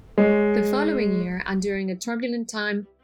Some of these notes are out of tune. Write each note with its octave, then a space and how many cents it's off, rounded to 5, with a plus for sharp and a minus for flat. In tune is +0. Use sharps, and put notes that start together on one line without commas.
G#3 +0 C#5 +0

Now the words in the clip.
The following year, and during a turbulent time